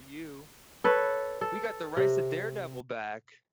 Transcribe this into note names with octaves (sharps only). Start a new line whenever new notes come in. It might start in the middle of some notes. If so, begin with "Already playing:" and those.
A4 B4 C#5
A4
C3